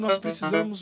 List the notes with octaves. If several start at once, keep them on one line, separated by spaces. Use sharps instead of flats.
G3
E3
D#3
E3